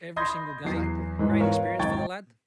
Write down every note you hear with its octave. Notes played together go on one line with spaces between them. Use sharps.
B5 C6 D#6 G6 G#6 A#6
E2 F#3 C7
G#2 E3
B3 F4 A#4 C#5
G#1 D#4 G5 C#6 G#6 A6